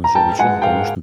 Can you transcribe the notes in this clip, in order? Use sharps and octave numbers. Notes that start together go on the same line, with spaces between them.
A#5
G#2 G5 A5
G#3 F#5 G#5
G#2 F5 G5